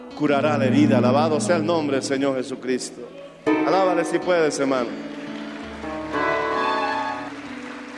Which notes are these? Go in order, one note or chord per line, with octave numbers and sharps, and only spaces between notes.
A#2 G#3
C4 D#4 E4 F#4 A4 A#4
D#3
D3 E4 F#4 B4
B3 D#5 G#5 A5